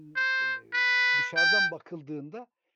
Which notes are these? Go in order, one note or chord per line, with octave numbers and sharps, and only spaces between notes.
C5
B4
G5